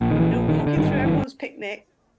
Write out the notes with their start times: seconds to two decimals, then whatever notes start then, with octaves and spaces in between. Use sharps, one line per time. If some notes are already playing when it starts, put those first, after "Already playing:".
Already playing: A#1 A#2
0.11 D#3
0.20 E3
0.48 D#3
0.66 D3
0.76 G#1 G2 D3 D#3
1.05 E3